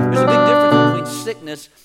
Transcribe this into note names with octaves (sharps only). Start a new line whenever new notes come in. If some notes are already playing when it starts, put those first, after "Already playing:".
Already playing: G2 B2
C4
D4
B2 D3 D4